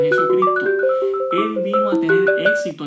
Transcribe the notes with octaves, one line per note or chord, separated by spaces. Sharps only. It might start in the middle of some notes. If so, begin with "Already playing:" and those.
Already playing: B4
F#4 F#6
E6
F#4
D6
D5
F#6
G4 G6
C5 F#6
E6
G4
E6
C5
E6
E4 D6
C5
C5 E6
E4
G4 F#6
D5 F#6
D5 F#6